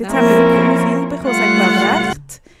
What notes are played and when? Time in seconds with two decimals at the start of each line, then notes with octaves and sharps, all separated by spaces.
0.10 F3 A#3 C4 C#4 E4 A#4
1.25 G3 A3 F4 F#5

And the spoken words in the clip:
Jetzt Ja, haben wir das- wirklich auch viel bekommen. Es hat, glaube ich, schön.